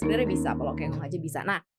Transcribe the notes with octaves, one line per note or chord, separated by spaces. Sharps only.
D#2 D4 D#4 A#4
B3 C#4 D#4
A#2 D3